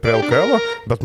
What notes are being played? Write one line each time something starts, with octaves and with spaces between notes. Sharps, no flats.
D5
G4
D4
A#4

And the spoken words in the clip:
prie LKL, bet